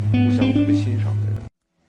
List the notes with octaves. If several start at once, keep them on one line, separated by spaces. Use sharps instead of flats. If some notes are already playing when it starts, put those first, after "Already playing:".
Already playing: G#2
B3
C4
D4